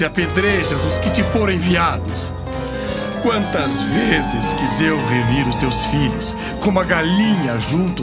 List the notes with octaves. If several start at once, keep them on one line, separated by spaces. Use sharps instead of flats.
F2 G#4
G4
F3 G#4
B4
F2 C5
D#5
C3 E5
D5
F2
F3
F2
C3
C4 C5
B4
G#3 C5
C#5
G#2 D5
E5
D#3 F#5
G5
C#4 G#5
G5
G#3 F#5
G5
A5
G2 G#5
G#5
D#3 A5
A#5
G#3 B5
A#5
D#3 A5
G#5
G#1 G#5
G2 A5
G#5
A5
A3
F3
A1
G#2
F3 A#5
A#5
D3 G#5
G5